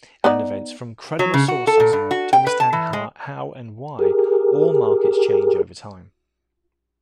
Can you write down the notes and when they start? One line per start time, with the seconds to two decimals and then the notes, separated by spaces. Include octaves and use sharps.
0.24 B3 D#4 D5
1.19 F#3
1.34 C#3
1.48 F#4
1.67 A4
1.80 A#2
1.93 G2
2.11 F#4
2.33 G5
2.47 B4
2.60 A5
2.73 E3
2.93 G#3
3.99 G4 G#4 A#4